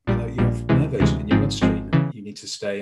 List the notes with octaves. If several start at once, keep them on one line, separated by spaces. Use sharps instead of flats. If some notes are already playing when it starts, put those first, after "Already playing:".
A#1 A#2 G3
A#1 A#2 G3
D2 C3 E3 G#3
D2 C3 E3 G#3
G#1 G#2 F3 G#3 C4
G#1 G#2 F3 G#3 C4
C#3 E3